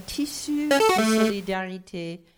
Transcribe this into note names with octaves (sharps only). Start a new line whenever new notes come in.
C#4
A4
F#4
A3